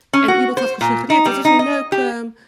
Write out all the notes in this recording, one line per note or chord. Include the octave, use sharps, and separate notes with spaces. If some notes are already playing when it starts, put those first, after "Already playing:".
C#4
F#4
C5
A#2
D#4
G3
D#4
D#5
G4